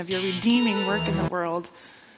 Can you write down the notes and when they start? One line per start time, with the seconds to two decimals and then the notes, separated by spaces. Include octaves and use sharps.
0.11 B2
0.50 A4 B4 A#5
0.85 D#2 E3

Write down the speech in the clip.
of your redeeming work in the world.